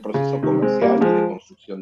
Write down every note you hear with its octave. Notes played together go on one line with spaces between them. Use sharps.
C#3
C3 D#3
G#3 C4
G3 A#3
F3 G#3